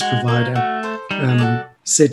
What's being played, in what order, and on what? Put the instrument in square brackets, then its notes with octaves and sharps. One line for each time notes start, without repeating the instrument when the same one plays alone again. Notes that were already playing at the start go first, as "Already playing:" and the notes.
[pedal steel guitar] G#3 [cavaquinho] F#4
[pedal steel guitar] A#3 [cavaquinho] A#4 C#5
[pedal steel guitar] A3 [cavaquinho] F#4
[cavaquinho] A4 C5
[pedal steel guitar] G3 [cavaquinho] D#4
[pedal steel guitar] G#3
[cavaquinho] F#4 A4 D5